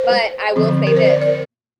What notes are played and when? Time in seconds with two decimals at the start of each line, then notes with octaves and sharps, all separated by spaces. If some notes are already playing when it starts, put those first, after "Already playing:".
Already playing: C5
0.56 D3 F3 C4
0.87 A#4
0.96 C5
1.06 D5
1.22 D5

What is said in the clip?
But I will say this.